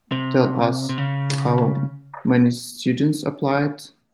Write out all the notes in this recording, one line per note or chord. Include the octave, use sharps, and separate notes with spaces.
C3
C3
C#3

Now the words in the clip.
tell us how many students applied